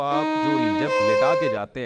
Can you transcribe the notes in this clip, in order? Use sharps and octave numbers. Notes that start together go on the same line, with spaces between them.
D#4
C5